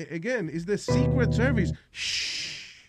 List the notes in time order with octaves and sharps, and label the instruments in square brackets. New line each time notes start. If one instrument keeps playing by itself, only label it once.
[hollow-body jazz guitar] D#2 B2 B4